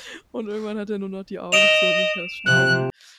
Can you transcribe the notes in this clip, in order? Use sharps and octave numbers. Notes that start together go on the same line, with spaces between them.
D#5 D7 E7 F7
C3 F3 F#6